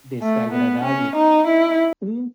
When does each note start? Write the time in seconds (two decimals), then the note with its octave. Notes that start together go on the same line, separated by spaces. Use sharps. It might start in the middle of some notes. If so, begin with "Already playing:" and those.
0.22 A3
0.53 B3
0.84 C#4
1.16 D#4
1.48 E4